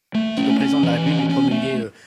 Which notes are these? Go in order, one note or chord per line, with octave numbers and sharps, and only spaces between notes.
A3
C#4
C#4
E3
C#4
C#4
A3